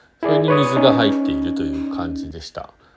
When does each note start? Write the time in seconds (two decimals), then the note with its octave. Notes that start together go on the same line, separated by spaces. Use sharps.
0.23 E4 G#4 D5
0.48 B4 C#5 D#6
0.76 C#4 D#4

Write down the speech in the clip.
それに水が入っているという感じでした。